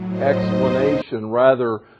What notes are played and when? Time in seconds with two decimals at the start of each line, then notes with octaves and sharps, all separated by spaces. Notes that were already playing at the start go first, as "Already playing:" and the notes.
Already playing: A2 F#3
0.09 C5 D#5
0.37 D#2 D#3 F#3